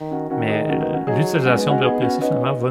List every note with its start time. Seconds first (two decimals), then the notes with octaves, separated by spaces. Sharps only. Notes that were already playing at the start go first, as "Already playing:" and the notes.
Already playing: D#3
0.11 C#4 F#4
0.30 D#3 C#4 F#4
0.50 D#4 G#4
0.69 C#4 F#4
0.81 B3 D#4
0.94 C#4 F#4
1.06 F#3 D#4 G#4
1.45 G#3 C#4 F#4
1.57 B3 D#4
1.70 C#4 F#4
1.83 B3 D#4 G#4
2.02 C#4 F#4
2.21 B3 C#4 D#4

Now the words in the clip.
Mais l'utilisation de verbes précis, finalement, va